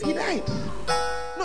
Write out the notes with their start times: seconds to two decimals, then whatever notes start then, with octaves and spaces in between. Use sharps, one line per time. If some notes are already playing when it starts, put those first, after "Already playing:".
0.04 G3
0.88 B4 E5 F#5 G#5 A#5 C#6